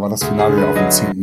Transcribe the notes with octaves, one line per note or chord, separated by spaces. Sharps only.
D2 G#4
G#4
D3
B4
F#3 D#5